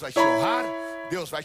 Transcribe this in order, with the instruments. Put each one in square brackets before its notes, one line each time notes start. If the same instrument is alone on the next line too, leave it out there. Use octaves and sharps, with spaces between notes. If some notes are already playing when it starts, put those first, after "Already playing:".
[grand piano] E4 C#5 A#5 B5